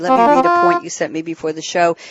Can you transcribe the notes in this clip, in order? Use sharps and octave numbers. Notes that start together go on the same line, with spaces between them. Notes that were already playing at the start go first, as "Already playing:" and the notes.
C4
A#3
D4
C4
F4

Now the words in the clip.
Let me read a point you sent me before the show.